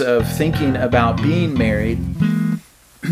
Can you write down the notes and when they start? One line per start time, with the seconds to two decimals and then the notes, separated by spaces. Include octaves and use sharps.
0.19 E1
0.53 E1 G#2
0.92 A#1 F2
1.21 A2 C#3 F3
1.56 C2 F2
2.19 E3 G#3 A#3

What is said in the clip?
of thinking about being married,